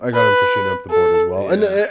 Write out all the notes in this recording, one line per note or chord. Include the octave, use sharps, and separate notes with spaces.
B4
A4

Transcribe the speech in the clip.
I got him for shooting up the board as well. And Yeah.